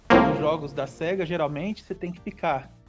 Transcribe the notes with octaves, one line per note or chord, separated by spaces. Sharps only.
C2 A2 F3 A#3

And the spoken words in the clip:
os jogos da SEGA, geralmente, você tem que ficar